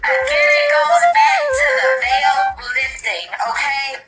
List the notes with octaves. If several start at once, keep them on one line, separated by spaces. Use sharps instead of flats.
C5
D5
F5
F5
A5
G5
D5
C5
D5
C5
C5
G5
G5
G5